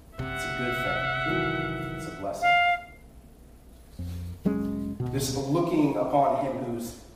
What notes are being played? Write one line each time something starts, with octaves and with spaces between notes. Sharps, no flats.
F#1 C3 E5 F#5
D#3 E3 F#3
F5
F2
F1 F#3 G#3 C#4
D1 B2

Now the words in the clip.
It's a good thing, it's a blessing. This looking upon him who's